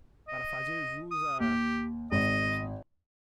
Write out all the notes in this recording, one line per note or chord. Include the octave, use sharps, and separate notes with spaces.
D#5
D#6
D#2 G4
G#1 D#5